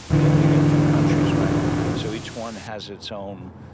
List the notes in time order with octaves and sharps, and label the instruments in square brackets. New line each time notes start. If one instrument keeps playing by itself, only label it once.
[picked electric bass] D#1 G#1 D3 E3